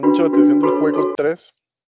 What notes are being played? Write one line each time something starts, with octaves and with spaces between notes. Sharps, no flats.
D4 F#4 B4 B5
D4 F#4 B4
F#4 A4 B4 C#5 B5
F#4 A4 C#5